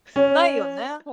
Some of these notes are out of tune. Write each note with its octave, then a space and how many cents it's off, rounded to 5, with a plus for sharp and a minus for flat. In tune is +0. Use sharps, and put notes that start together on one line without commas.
C#4 +0 C#5 +25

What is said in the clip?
ないよね。